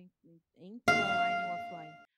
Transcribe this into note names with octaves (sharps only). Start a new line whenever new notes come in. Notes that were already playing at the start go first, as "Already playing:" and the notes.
F5